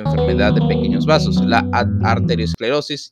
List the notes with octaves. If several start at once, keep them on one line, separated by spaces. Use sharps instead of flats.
D#2 C#4
B3
F#3
D#2 B3
A#3
F#3 B3
D#2
F#3
F#2 B3
F#2
G#2
F#3
E2